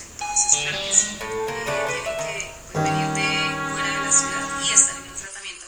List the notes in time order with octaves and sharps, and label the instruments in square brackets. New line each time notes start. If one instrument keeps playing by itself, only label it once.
[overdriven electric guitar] G#5
D3
G3
G#3
[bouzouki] A2
C3 A#3
C#3 A3 D4 D5
B4 C5
E5
D#3
[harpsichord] G2 D#3 [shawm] C#4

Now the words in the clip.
Entonces, claro que sí, eh, tienen que pues, venir de fuera de la ciudad y estar en un tratamiento